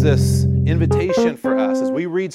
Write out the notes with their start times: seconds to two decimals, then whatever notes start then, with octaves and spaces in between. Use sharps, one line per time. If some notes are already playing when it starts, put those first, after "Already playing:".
Already playing: F2 C3 G3
0.91 G#4
1.09 C5
1.17 A#3 A#4
1.44 C4 C5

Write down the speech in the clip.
this invitation for us as we read